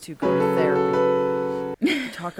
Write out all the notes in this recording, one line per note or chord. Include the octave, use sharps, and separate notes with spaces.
C#3 F#3 C#4 B4
A4
F#4
A4
B4